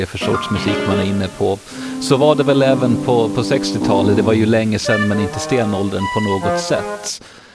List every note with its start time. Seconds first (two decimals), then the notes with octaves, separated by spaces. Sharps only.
0.21 G3 A#3 D#5
0.32 C6 D6 F6
0.56 C#3 F#3 G3
0.67 F#3 G#3 C#4 D4 G#4
0.89 G#4 D#5
1.71 D3 C4
2.68 G2
3.81 B1 G2
4.85 D5
5.12 D3
5.30 D#3
5.99 B5
6.40 F3
6.72 G#3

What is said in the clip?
är för sorts musik man är inne på. Så var det väl även på, på 60-talet, det var ju länge sedan men inte stenåldern på något sätt.